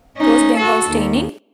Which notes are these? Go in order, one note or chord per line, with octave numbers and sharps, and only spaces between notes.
C#4 D#4
F#4 A4
D#2